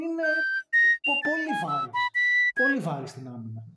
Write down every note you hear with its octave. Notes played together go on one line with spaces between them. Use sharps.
G6
A#6
F7
A6
G#5
E6
B5
B6
G#6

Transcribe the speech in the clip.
είναι πο- πολύ βαρύς. Πολύ βαρύς στην άμυνα.